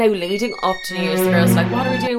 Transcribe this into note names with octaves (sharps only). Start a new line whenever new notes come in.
C#7
A#6
F#3
A#2
A5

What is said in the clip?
now leading up to New Year's, the girls like, "What are we doing?